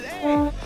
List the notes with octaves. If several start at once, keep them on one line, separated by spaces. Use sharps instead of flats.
D4